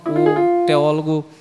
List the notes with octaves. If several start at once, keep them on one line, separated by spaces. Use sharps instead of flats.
E4
F4
G#4
F4